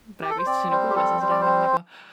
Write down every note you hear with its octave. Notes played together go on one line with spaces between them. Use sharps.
G4
A4
C5
C4 D5
G3 C5
G4
C4 A4
G3 C5
D5
C5
C4